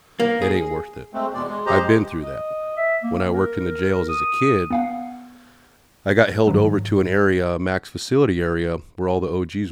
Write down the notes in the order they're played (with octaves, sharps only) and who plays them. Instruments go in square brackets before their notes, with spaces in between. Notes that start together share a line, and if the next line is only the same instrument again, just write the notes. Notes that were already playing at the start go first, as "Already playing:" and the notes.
[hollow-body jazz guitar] A#3
G#4
[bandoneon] G#3 A3 C4
E2 B2 G#3 D5
G#3
G4 C5 D#5 A#5
G#3
[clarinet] D#5
E5
A#3
A#4
D#6
[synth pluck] B3 F5 F#5
G#2 D#3 F#3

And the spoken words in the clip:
It ain't worth it. I've been through that. When I worked in the jails as a kid, I got held over to an area, a max facility area, where all the OGs